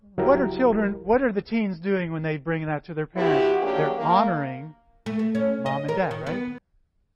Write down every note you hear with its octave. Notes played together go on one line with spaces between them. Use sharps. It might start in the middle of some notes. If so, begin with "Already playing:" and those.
C#2 F#3 E4 G4 A#4
F3 B3 E4 F#4 G4
C#3 F#3 A#3 D4 G4 G#4
A#3
A3
A3
C#4
D#5
A#4
D#3
B3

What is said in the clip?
what are children? What are the teens doing when they bring that to their parents? They're honoring mom and dad, right?